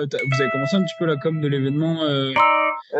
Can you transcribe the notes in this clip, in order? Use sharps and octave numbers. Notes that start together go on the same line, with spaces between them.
C#7
E5
D#4 D5 A#5 C6 E6